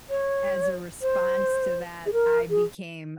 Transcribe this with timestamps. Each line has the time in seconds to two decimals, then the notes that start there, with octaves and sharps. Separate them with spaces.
0.10 C#5
1.02 C5
2.06 G#4
2.13 A#4
2.50 G#4